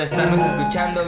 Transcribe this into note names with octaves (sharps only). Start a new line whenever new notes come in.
D#3 F3
G#3 G#5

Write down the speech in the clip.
estarnos escuchando.